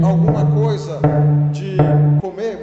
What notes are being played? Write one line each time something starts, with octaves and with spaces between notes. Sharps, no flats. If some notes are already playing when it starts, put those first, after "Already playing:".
Already playing: E3
D3
D3
D3